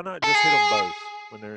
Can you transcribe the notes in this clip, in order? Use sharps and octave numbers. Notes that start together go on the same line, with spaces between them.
A4
G#4